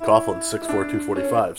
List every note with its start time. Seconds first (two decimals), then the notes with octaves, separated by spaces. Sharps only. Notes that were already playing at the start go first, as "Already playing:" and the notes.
Already playing: E4
0.62 E4
0.69 D4
1.16 C#4